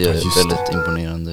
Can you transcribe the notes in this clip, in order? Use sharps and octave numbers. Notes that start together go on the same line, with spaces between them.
F4 A#5 C#6 D6
B4 F#5 G#5 A5
A4 B4 E6 F6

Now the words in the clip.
är Ja, väldigt imponerande